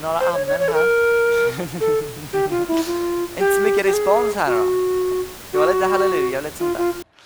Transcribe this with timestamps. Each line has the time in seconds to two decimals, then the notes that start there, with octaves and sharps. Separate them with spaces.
0.20 C5
0.33 C#5
0.47 C#5
0.60 C#5
0.68 A4
0.73 A#4
1.81 A4
2.33 G4
2.50 F4
2.68 E4
2.87 F4
3.40 G4
3.85 G4
3.93 G#4
4.46 F#4
5.53 F#4
6.60 F4
6.77 F4